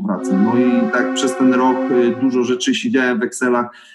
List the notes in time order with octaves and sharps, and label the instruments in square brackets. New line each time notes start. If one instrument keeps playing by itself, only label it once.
[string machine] C4 F#4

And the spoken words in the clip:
pracę. No i tak przez ten rok dużo rzeczy siedziałem w Excelach,